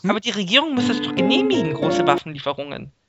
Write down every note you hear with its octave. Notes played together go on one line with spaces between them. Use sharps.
D3 B3
C4 C#4 G#4
E4 A#4
F#3 D4 F4 C#5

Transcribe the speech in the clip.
Hm? Aber die Regierung muss das doch genehmigen, große Waffenlieferungen.